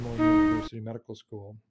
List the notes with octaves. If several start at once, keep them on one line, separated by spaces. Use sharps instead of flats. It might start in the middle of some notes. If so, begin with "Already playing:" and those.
D#4